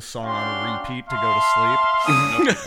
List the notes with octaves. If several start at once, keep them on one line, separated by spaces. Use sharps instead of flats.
C#4 D4 F#4 F5 G5 C6
E5 F5 A5 C6
A#3 C#4 D4 D#6